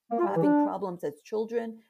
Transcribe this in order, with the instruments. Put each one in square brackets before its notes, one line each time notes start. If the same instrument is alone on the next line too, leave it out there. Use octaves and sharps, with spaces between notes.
[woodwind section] A#3
F4
G3
E3
D4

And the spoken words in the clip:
having problems as children.